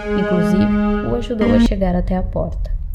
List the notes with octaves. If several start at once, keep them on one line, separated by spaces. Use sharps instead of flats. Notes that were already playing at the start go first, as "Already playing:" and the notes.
Already playing: G#3
A#3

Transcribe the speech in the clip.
Inclusive, o ajudou a chegar até a porta,